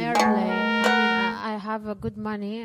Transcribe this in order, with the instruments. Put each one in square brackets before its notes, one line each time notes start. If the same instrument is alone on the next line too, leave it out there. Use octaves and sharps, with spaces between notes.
[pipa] B2 G#3 [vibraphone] A3
[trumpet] A#4
[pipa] B4 F#5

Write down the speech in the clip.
airplane. I mean, I, I have a good money.